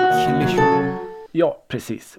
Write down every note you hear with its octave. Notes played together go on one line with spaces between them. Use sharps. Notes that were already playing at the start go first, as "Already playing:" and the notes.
Already playing: F#4
D#2
D#2
F#3
C#3 A4
F#3